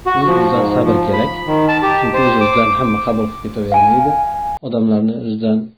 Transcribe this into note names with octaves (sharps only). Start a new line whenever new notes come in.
F#4
F3
G#2
F3
B5
D#3
A5
G4
C5
D6
F5 G#5